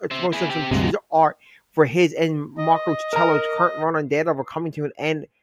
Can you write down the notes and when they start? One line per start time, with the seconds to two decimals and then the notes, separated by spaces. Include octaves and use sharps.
0.11 C5 E5
0.33 E4 G#4
0.49 C4 G4
0.71 D2 G2 C3 F#3 G#3
2.58 D#5
2.73 D#5
3.13 A#4 A#5